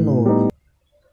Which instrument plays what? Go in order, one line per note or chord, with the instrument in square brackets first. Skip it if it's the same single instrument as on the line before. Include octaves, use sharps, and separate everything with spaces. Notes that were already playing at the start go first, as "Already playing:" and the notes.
Already playing: [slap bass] A2
[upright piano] G3 B3 D#4